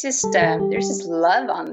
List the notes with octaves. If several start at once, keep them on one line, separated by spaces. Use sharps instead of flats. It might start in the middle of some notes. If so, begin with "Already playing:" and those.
G3 A4
E3 A4
G3 G4
G3 G4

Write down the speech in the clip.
just uh, there's just love on